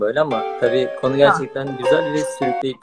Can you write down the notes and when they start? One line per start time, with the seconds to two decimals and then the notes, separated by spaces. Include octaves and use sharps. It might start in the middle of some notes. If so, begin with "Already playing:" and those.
0.31 G4 A4 F5 G5
0.62 C#5 D#5
1.03 G#4 A4
1.67 G4
1.84 C5 A#5 B5
2.42 F#4 F5 F#5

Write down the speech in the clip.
böyle ama tabii konu gerçekten ha. güzel ve sürükleyip